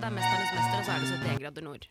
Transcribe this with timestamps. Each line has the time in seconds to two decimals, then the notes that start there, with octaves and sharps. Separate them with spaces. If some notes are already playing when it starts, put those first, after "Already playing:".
Already playing: A#2
0.20 F#5 A#5
0.55 A#2 F#5 A#5
0.88 C3 F6 A6
1.22 A#2 C#3